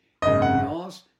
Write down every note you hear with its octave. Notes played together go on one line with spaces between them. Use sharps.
G#1 F#2 C#3 D#5
F#5